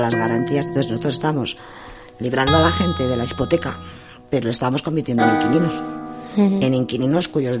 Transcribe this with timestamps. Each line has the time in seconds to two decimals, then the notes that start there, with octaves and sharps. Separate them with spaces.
0.12 A#2 E3 F4
2.47 F2 G#4
5.18 D#2 B3 G4 F#5 G5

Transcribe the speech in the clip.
las garantías. Entonces nosotros estamos librando a la gente de la hipoteca, pero le estábamos convirtiendo en inquilinos. En inquilinos cuyos